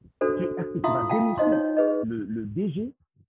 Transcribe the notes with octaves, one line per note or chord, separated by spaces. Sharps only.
D4 F#4 A4 C5
E4 F4 E5 F5 C6 D#6
F4 F5 G5 A5
D#4 C5 D#5 C6
C#5
G#4 B4 D#5